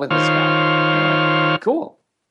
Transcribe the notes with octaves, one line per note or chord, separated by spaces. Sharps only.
D#3 F4 C5 C#5 F6